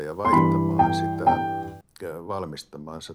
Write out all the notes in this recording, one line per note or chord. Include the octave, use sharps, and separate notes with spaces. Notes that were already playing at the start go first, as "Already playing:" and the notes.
C6
G2 E3 B5
G5
G5